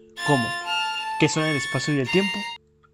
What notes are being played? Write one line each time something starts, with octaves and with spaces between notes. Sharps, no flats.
F4 A6
A5 F6
A5
C#6 A6
A#5 C7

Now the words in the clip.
como ¿qué son el espacio y el tiempo?